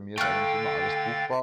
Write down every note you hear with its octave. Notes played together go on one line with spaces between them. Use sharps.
D3 A3 F5 G5 F#6 A6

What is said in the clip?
mir ist eigentlich immer alles buchbar,